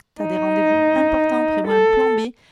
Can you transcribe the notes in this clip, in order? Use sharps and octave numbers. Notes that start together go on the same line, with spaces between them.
D#4
A4